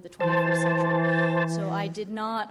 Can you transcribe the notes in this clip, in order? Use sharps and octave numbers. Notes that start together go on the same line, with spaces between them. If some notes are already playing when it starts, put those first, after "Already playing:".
E3 C5 A5